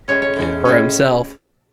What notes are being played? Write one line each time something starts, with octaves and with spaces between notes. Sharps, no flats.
A2 G#3 C#4 C#5
C#5
A2 G#3 C#4
A2 G#3 C#4